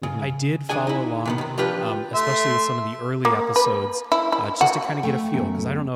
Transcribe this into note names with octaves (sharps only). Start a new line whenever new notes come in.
C#3
D#3 D4 G#4 G#5
D#4 E4
C3 D#3 B3
C3 D#3
F3 D4 F4 G4 B4
A3 E5 C6
A#3
B4
E4
E4
F#4
A3 G5
F#2 B3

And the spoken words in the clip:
mm-hmm. I did follow along, um, especially with some of the early episodes, uh, just to kind of get a feel. Because I don't know